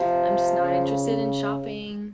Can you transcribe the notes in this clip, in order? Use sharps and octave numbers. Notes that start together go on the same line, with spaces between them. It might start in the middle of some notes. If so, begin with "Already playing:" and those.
Already playing: C3 F3
C#3